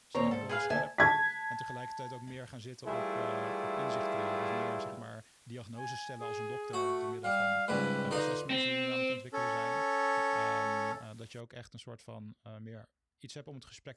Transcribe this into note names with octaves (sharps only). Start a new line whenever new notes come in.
D#2 C4 C#5 A#5
G#2 A4
G#4 B4 F5
D2 A4 E5 G#5
A5 G#6 B6
E3 G3 A3 E4 F4 G#4
G#5
G#4
A3 F#4
G3 F5
C#2 G#2 G3 B4
D3 D#4 F4 B4
C4
C#4 A4